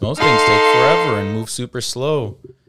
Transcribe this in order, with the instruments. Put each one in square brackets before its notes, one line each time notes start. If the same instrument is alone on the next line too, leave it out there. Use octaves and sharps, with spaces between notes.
[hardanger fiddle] D#4 A4 [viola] F5 C6